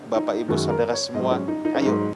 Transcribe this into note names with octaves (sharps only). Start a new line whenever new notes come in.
D#4
F#2 D#3 G#3 F#4
A#4
C#5
G#2 D#5
F#3
C#4
D#4
D#4
C#4
G#2 F#3 D#4